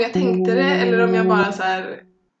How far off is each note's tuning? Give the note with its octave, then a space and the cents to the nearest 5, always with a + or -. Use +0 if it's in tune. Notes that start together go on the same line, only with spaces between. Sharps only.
F#3 -5